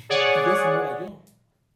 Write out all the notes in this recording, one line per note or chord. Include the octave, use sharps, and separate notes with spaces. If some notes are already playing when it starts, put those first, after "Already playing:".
G#4 C#5 D5 F#5